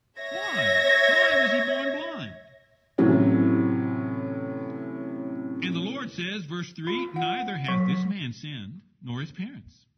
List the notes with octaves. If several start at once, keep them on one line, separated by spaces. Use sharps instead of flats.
C#5 E5 G#6 A#6
A2 C3 E3 F#3 C#4
F4
F#5
F#3